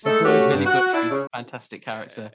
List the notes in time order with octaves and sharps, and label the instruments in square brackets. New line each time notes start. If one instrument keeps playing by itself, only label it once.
[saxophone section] G#3 A3 D#4 A4
A3 C#4 D4 F#4 G4
G2
F#4
D4 E4
C#3